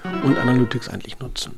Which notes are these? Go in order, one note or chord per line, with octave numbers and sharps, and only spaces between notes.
F#3
E4
C4
A#4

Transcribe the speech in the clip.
und Analytics eigentlich nutzen.